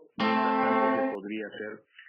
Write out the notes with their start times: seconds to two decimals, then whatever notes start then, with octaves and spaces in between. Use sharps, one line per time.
0.20 A3 C4